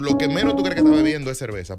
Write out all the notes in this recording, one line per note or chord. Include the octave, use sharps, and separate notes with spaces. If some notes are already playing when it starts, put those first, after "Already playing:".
C#4
C#4
D#4
D#4